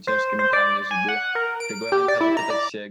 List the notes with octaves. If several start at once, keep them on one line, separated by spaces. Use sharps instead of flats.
C5
C5
D5
G#5
F#5
A#4
D7
G4
D5
E4
A#5
D5